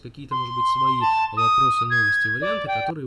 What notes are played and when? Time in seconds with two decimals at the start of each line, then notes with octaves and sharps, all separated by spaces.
0.31 C6
1.01 A5
1.37 D#6
1.90 G#6
2.41 D5
2.68 G5